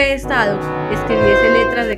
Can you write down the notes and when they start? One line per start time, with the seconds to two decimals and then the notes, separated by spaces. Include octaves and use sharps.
0.24 B2 D3 D#3 F#3 B3 C#4
1.09 B3 E4 F#4 C5